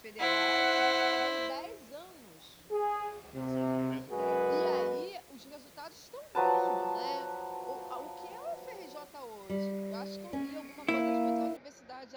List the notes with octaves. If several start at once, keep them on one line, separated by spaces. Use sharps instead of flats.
E4 C5 F#5
G#4
C3
F#2 G#3 F#4 G#4 B4
F3 F#3 B4 A5
G3
C#4
A#3 E4